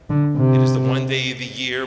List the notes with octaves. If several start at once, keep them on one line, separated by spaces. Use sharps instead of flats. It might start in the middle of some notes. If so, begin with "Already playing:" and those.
D3
C3